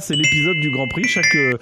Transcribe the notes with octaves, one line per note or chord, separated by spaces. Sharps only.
F#7
C7 E7
B6 D7
D7
A6 C7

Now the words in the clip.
c'est l'épisode du grand prix. Chaque